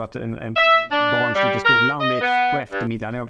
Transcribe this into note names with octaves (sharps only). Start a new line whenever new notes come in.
E5
D4
G3
A#4
D#5
B3
G2